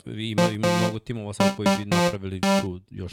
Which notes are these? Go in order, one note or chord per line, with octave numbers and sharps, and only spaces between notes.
F3
F3
G3
G3
F3
G3